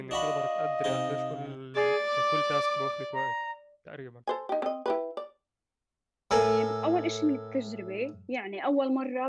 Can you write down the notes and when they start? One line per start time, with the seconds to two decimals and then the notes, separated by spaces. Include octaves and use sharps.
0.11 D4 F#4 D#5 F5 B5
0.84 C3 D#4
1.75 G#4 D5
2.06 D6
3.14 A#5
4.27 A4 C5 G#5
4.49 D#4 G4
4.62 C4 D#5
4.86 E4 G4 B4
5.17 D5
6.31 A2 A4 A#4 G#5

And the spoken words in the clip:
إنك تقدر تقدري قديش كل كل task بأخذك وقت تقريبا؟ إيه، أول إشي من التجربة يعني أول مرة